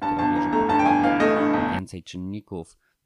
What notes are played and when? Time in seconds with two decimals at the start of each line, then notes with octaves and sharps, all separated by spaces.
0.02 G2 A5
0.19 G1 A5
0.35 E3 A#5
0.53 A3 A#5
0.69 G2 A5
0.79 G5
0.86 G1 G#5
1.03 E3 F5
1.20 A3 D#5
1.36 G2
1.53 G1